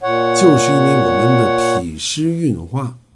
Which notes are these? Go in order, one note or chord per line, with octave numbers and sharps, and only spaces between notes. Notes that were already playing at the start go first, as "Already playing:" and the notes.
A#2 C#5 F#5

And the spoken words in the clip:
就是因为我们的脾湿运化